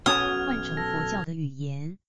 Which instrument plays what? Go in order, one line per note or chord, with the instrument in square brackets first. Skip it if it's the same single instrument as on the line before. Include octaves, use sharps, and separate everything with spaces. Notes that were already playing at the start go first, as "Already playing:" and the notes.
[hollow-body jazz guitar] B1 C#4 A5 [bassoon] F#4 [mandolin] D#6 [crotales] F6 G#6 F7
[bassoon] A4 [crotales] A#6